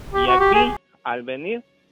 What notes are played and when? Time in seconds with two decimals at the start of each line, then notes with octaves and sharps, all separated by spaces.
0.14 G4
0.27 F#4
0.40 G4
0.54 G#4